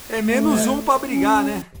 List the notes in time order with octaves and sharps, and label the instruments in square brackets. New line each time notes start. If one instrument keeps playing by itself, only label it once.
[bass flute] A3
C#4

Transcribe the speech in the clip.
É menos um pra brigar, né?